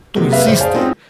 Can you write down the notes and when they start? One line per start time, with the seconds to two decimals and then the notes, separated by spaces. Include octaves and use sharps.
0.16 C3 F#3 G#3 A#3 F#4 G4
0.32 A#3 B4 E5 F5
0.47 A1 C#3 C5
0.60 G#4 C5 D5 F5 G#5 A5
0.74 C4 C#4 D#4 F4 F#4 G#4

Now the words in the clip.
Tú hiciste